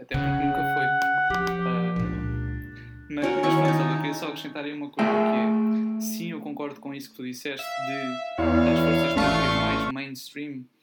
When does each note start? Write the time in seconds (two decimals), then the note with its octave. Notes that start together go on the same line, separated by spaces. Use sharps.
0.14 C#3 F#5
1.30 F3 G4
1.96 C#2 A#2 D4
3.22 C#4 F#4 A#4
3.43 D#3 C#4 E4 C#6
3.65 D#4 A5
4.99 A3 G#4 E5 G5
7.59 E5 F5
8.38 E2 E4 C#5 D5 F5
9.16 A1 A3 C#4 D4 F4 C#6